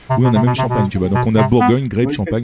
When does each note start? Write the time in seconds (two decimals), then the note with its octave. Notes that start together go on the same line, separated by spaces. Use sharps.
0.10 C3
0.24 B2
0.35 C3
0.47 B2
0.58 C3
0.69 B2
1.15 B2
1.37 C3
1.60 B3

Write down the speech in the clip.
Oui, on a même champagne, tu vois. Donc, on a bourgogne, grape, Oui, champagne.